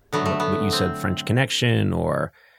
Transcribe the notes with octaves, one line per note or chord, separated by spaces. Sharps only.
D3 F#3 A3 B3
A3
B3
C4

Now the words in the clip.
what, what you said, French Connection, or